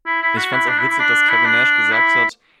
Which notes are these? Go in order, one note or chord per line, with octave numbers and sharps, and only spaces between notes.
E4
E4
F#4
E4
D4
E4
E4
D4
E4
D4
E4